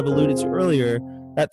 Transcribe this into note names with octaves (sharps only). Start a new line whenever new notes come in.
A#4
F2 C3 F3 G#4 C5
F4 G#4